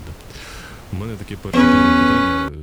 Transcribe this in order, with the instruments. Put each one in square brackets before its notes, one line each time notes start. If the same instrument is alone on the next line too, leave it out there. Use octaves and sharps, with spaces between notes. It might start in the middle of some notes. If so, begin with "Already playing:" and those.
[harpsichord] E2 [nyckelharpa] C#4 B4